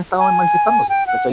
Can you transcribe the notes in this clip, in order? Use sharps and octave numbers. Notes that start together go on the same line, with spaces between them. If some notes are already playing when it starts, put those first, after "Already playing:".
G#5
G5
F#5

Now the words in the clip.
estado manifestándose, ¿cachai?